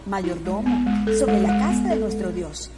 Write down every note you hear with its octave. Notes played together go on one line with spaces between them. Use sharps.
E4
G#3
B3
G#3
A4
G#3
G#3
B3
A4
G#3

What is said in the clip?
mayordomo sobre la casa de nuestro Dios.